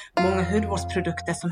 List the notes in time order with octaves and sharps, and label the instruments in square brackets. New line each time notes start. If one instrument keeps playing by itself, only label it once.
[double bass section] F2 [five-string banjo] F4 [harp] F5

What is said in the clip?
många hudvårdsprodukter som